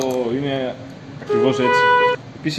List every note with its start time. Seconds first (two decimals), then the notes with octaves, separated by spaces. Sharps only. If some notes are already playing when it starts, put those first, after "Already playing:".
1.28 G#4
1.63 B4